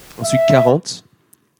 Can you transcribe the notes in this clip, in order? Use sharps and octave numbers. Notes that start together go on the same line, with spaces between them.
E5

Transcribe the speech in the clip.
ensuite 40.